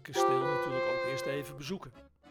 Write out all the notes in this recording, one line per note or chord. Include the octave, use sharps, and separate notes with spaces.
F4 G4 C5 G5 D6
B4
C5